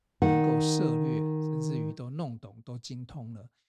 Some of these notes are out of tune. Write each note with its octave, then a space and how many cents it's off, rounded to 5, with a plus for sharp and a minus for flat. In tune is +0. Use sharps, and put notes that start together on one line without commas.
D#3 +0 F#5 -20